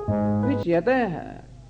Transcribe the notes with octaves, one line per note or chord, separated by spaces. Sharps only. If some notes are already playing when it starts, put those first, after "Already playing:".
Already playing: G#4
G#2 G#3
B4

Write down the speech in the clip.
Which yatayah